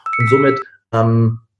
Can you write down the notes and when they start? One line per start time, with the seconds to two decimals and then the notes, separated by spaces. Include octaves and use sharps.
0.06 E6
0.13 C#7
0.20 B6
0.28 E6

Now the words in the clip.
und somit ähm,